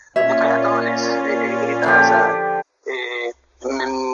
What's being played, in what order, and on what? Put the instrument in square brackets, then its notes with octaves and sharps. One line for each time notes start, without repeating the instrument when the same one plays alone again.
[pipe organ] A#2 C#4 F4 [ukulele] C#5 E5
[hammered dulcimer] D3 F3 G4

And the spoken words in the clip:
de peatones eh, gritadas a, eh, en,